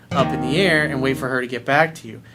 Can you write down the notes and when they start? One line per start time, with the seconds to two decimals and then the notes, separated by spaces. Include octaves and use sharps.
0.11 F3
0.19 D#2 D#3